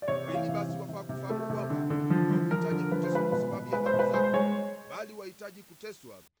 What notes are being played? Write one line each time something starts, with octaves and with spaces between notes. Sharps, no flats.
D5
C3 C#5
E3
F5
C3
C3
C3
C3
A3
C3
D3
D3
F3
F3
F3 A#4
D3
F3 B4
C5
G#3 B4
B2 B4
B2
G#3 B4
C5
B2
B4
G#3 C5
C5
G#3 C#5